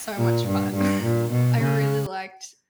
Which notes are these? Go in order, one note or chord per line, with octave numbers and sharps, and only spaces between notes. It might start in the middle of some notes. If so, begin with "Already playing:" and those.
A#2
G2
G2
A#2
B2
C#3